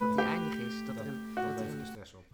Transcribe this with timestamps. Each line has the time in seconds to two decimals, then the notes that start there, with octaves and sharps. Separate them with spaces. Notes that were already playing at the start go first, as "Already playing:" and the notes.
Already playing: A3 B4
0.18 G4
1.37 F#4